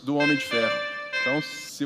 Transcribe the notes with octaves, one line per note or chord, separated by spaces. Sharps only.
C5
D5
C5